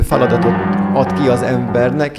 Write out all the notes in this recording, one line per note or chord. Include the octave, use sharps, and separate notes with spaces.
A2
F2
F#2
F#2
G2
F#2
F#2
F#2